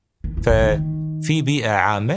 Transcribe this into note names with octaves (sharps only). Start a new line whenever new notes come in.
D#3
E3
D#3
D#3